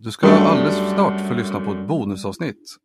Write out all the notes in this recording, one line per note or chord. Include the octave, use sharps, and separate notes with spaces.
F#2 G3 A3 D4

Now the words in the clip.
Du ska alldeles snart få lyssna på ett bonusavsnitt.